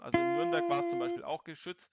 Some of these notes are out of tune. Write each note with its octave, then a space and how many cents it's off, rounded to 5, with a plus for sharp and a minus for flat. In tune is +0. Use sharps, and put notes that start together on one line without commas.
F4 -20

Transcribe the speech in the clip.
Also in Nürnberg war es zum Beispiel auch geschützt.